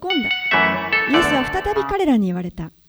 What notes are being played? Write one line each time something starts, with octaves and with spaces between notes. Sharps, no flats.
F#5
F#5
F#2 E3 A3 E5
A4
E2 D3 A3 D5
C#3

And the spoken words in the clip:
んだ。イエスは再び彼らに言われた。